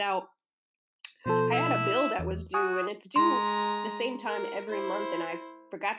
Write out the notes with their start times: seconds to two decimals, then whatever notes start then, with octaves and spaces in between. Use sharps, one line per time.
1.26 B2 F3 A4 C5
1.52 E4
2.19 E2
2.54 F#4 G#5 C#6 D#6
3.16 G#3 A#5 C6
4.26 A#4
4.69 E4 C5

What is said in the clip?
out. I had a bill that was due and it's due the same time every month and I forgot